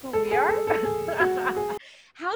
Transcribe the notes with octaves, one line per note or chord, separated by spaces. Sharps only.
A4
G#4
A4
A4
G#4
F#4
G#4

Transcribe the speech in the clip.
who we are? How